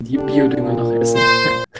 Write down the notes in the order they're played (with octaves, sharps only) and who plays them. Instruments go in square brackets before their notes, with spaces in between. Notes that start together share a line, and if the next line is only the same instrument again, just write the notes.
[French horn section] D3 D4 G4
A#2
[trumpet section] C5